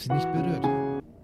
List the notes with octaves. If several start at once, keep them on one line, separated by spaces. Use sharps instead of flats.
E3 F#4 F#5
C#3
C#3 G#4 G#5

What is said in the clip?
sie nicht berührt.